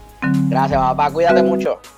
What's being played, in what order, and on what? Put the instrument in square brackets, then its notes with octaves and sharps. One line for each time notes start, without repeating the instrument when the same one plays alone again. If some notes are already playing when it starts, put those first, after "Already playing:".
[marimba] D3 F#3 C4
G3 C4 F#4 B4 E5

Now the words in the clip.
Gracias, papá, cuídate mucho.